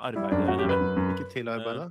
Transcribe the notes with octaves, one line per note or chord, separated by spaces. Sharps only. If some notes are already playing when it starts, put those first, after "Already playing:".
G3 E4
F#2 D4
F#2 F#4
G4
F#2
B4
F#2
F#2